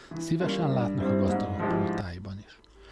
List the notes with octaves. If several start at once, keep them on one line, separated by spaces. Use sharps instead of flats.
E3
G3 A#3 C#4 F4
G2
G3 C4 E4
G#2
F3 G#3 E4 G4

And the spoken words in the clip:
szívesen látnak a gazdagok palotáiban is.